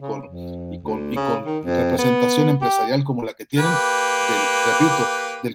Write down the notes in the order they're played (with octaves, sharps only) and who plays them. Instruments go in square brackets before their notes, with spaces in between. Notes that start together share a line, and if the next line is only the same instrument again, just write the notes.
[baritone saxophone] C#3
F2
D2
C#3
D#3
F2
B3
G4
[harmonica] A#3 G4 B4